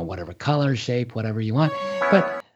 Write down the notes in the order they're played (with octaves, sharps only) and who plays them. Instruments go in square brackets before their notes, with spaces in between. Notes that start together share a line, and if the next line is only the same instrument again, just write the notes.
[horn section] C#5
[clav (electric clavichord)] B3 C#4 E4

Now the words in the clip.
whatever color, shape, whatever you want. But